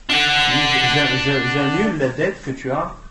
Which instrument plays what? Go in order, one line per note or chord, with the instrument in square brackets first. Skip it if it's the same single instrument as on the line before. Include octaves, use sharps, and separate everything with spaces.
[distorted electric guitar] D4 F#5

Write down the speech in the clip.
j'annule la dette que tu as